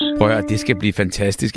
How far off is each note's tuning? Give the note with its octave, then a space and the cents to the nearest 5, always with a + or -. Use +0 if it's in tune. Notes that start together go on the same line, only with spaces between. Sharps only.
D4 +10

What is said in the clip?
Prøv at det skal blive fantastisk.